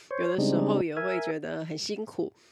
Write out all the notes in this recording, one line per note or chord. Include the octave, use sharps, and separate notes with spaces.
C5 C#5
C#3 G3 G#3 C4 D4 D#4
A#4 E5 G#5